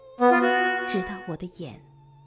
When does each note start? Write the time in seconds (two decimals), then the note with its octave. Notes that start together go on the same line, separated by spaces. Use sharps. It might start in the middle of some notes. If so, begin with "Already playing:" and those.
0.21 B3
0.31 F4
0.41 F#4